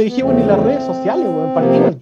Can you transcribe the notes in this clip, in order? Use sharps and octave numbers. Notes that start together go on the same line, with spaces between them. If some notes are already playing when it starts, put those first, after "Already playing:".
B3
E2 C#3 F3 A3 C4
C3 F3 A#3 B3
C4
B3